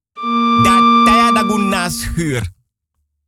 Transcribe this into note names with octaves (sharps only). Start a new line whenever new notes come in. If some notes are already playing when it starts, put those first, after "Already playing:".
A#3 D6